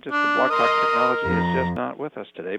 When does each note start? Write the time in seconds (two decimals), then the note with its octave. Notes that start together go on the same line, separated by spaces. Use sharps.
0.12 D4
0.50 A#4 D#5 A#5 C6 D#6
1.25 F2 F3 A#5